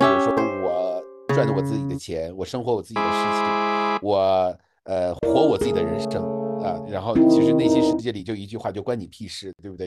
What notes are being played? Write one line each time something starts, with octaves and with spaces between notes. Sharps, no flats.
C#4 G4 E5
C5
C#3
G#3 E4 G#4 C5 B5 D6
C#4 E4 A#4 D5
C#3 A3 G#4
D#3 C4 E4
E2 D#4 A#4